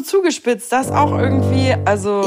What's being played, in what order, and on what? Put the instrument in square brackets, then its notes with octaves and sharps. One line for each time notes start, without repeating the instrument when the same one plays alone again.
[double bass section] G1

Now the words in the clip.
zugespitzt. Das ist auch irgendwie, also.